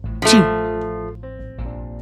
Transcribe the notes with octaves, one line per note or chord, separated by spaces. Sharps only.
F3 A3